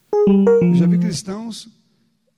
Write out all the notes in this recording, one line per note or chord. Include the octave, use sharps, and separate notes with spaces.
G#4
G3
A#4
F3